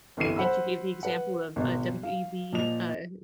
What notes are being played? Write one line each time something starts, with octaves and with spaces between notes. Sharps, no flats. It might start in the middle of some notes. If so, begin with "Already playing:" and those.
G1 C2 F2 E3 C7 D#7
C5 F#5 B5 E6
B4 F#5
G#1 B2
F5
A#2 F3 D#5 F7